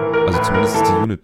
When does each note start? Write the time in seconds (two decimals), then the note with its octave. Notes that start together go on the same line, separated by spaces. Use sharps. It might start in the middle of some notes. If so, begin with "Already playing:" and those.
Already playing: A2 E3 A#4
0.13 A#4
0.34 A2 B4
0.54 A#4
0.74 E3 A4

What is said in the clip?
Also zumindest ist die Unit,